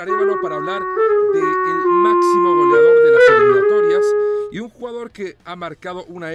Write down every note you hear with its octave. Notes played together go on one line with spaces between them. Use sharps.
F#4
G4
F#4
F#4
A4
G#4
G#4
G4
F#4
F4
A#4
B4
A4
G#4
G4
G#4